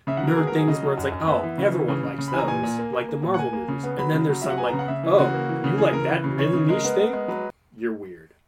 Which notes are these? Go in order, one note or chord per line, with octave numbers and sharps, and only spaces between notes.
C#3 E5
F#5
F#3 A#4
B3 G#4
A#4
F#3
G#4
C#3 D#5
F#3
F#2
F#2
B3 E5
E3
C#3
E3
C#3
C#3
C#3
B5
E3 G#5 A#5
A#2 G#5
A#2
A#3
A#3
A#3
A#2
F#5
A#3 G#5
A#3
C#3
B3
F#3 B5
C#3
F#3
F#3 E5
F#5
B3 G#5
A#5
C#3
F#5
C#3 E5
E3
C#3 F#4
A#3
E3
C#3
E3 G#4
C#3 A#4
E3 B4
C#3
E3 C#5
C#3
G#3 A#4
B3
B3
G#3
F#3 B4